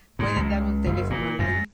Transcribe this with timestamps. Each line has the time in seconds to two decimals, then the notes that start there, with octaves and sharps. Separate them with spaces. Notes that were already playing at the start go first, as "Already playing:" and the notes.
0.19 G#2
0.36 C#2
0.86 F#1
1.10 A#2
1.39 F#2